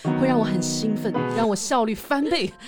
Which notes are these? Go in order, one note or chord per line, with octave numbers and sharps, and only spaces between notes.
D#3 F#3 B3
B2 B3 G#4 B4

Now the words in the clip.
会让我很兴奋，让我效率翻倍，